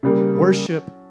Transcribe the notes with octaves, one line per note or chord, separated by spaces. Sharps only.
C#3 G3 A#3